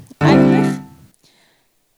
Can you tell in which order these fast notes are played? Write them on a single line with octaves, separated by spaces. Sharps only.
D3 E4 G3 C4